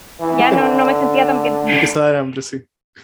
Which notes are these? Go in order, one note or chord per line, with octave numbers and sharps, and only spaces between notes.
E3
D3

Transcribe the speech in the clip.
ya no, no, me sentía tan bien. Empezó a dar hambre, sí.